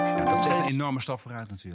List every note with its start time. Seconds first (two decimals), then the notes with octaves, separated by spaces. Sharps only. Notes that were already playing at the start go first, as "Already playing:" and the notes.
Already playing: F3 D4 D5 G5
0.15 F4
0.27 G5 C6
0.38 F3
0.50 C6